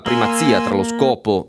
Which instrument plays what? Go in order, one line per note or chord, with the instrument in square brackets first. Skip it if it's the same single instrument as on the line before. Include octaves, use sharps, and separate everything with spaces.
[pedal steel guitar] A#3 [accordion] G#5 C6 E6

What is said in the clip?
primazia tra lo scopo